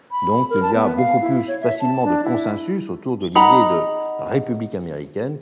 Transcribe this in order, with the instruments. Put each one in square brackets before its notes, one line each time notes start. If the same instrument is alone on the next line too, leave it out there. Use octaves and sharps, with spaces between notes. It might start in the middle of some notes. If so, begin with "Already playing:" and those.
[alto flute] B5
A#4
A5
B3
F5
E4
C#5
E5
A5
D4
E4
[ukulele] D#4 F#5 A#5 B5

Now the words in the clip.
Donc il y a beaucoup plus facilement de consensus autour de l'idée de république américaine